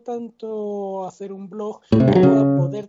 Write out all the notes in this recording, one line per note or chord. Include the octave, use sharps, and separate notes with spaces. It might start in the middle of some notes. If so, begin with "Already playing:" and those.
A2
C3
G2
F#3
C#3